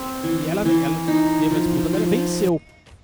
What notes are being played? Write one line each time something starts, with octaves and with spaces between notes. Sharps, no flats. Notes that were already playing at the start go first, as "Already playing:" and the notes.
Already playing: C4
E3
E3
D#4
F3
F3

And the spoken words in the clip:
E ela, ela teve a disputa dela, venceu.